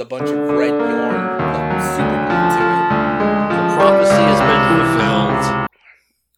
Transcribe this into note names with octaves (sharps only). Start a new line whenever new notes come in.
D3
D3
A#3
F#3
D#2
F#3
D2
F3
F3
D2
G#3
F3
G3
C#2
C3
E3
C#2
C3